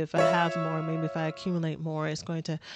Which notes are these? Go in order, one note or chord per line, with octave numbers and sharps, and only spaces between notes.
F4 C#5 E5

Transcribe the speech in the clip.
if I have more, maybe if I accumulate more, it's going to